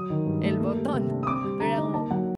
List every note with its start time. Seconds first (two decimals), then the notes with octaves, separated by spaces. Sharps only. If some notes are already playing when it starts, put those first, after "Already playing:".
Already playing: F#3 D#6
0.10 D#3
0.26 G2
0.43 A3
0.60 A#3
0.77 G3
0.94 C3
1.11 D4
1.23 D#6
1.26 C4 D6
1.44 G3
1.60 D3 A#5
1.77 D#4
1.94 A#3 A5
2.11 F#3 F#5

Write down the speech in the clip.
el botón. Pero era como,